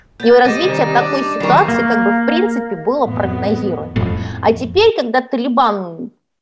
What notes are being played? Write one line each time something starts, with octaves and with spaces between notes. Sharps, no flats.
B3 G6 A6
G3 D#5 D6 A#6 D#7
C3 D#3
D4 D5
D#3 F#3 C4 A#4 C#6 D6 C7
A#3
F2 A2 B3
F2 A2